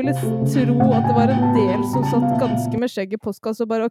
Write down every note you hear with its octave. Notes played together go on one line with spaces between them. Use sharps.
C3 F5
A3
C#3
C#3
A2 F#5
G5
A2
G#5
A2 G5
G5
B3
A5
G3 B5
G3 B5
C#3 A#5
A5
B3
F5
A#2 E5
A#2 F5